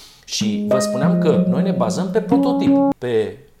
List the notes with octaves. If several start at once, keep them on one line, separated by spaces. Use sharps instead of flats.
G#3
D#5
F3
F#3
C#4
C#4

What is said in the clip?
Și vă spuneam că noi ne bazăm pe prototip, pe